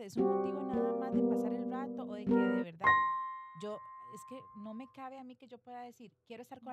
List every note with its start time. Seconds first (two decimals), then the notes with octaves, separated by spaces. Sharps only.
0.17 G3 C4 F#4 G4
0.73 A#3 D5
1.12 G3 A#3 B3
2.27 G3 B3 A#4
2.84 C6 A#6